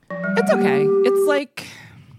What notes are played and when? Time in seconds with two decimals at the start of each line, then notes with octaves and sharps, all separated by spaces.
0.10 F3
0.24 G3
0.36 A3
0.50 A#3 G4